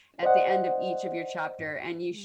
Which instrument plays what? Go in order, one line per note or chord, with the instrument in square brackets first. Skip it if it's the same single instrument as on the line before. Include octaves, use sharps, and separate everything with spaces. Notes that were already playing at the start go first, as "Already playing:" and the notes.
[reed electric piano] C5 D5 D#5 F#5